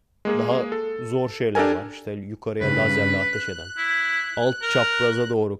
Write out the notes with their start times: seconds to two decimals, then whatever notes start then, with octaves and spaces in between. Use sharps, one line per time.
0.25 G#3 A#3 G#4
0.72 A4
1.55 D4 G4 A4 A#4 G#5
2.61 G2 C#3 B4
3.33 F#6
3.77 E4
4.62 A#4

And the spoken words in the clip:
Daha zor şeyler var. İşte yukarıya lazerle ateş eden. Alt çapraza doğru